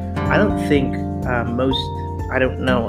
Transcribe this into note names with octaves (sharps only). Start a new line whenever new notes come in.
D3 G3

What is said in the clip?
I don't think uh, most. I don't know.